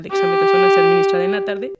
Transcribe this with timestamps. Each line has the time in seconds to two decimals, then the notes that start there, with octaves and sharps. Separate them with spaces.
0.10 G4